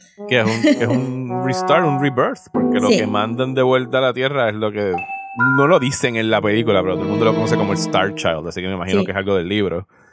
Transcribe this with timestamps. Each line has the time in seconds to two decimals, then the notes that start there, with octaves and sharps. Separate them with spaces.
0.20 G#3
0.74 B2
1.29 F#3
2.54 E3 A3 B3 C4 E4 G4
4.94 G5 E7
5.39 B5 F6 F#6
6.31 D#3
6.92 E3 A3 E4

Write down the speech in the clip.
que es un, que es un restart, un rebirth, porque lo que mandan de vuelta a la Tierra es lo que no lo dicen en la película, pero todo el mundo lo conoce como el Star Child, así que me imagino que es algo del libro.